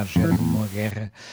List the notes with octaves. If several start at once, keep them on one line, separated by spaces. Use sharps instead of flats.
F2
E3
F2
E2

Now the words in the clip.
Argélia uma guerra